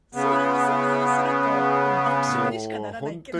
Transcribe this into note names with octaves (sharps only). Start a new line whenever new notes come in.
C#3 B3